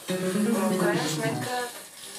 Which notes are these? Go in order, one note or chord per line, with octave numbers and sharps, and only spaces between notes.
F#3
F#3
G#3
A#3
G#3
F#3
F3
D#3
D#3
D#3
C#3
B2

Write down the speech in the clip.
Но в крайна сметка,